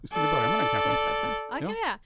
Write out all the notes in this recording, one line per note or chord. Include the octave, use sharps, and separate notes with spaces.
A4 D5